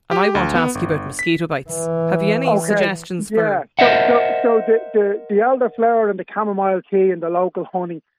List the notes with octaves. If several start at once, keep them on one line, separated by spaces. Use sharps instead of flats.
G4
D2
B3
G1
B6
E3
A#4 C5 C#5 D#5 E5 F#5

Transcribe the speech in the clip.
And I want to ask you about mosquito bites. Have you any suggestions for Yeah. for? So so so the, the, the elderflower and the chamomile tea and the local honey,